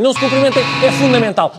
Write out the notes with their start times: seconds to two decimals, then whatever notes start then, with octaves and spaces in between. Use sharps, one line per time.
0.16 B2
0.52 C#3 E3